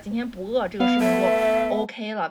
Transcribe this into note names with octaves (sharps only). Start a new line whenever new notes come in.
B3 F5
A3 E5